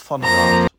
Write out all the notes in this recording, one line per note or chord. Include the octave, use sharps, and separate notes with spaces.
F2 F3 A#3 A#5